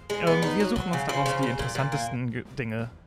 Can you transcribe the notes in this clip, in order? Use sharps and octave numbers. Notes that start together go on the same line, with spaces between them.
G#3
B3
D#4
F#3
F#3
C#3
F3
C#3
C#3
A#2
A#2
A#3